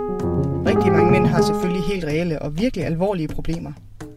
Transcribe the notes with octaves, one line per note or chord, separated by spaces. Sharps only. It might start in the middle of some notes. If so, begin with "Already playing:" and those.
Already playing: G#4
F#3
F2
C#3
F2
G#2 G4
G#2 G#4
G4
F3 G#4
D2 G#4
D2
G#3 G#4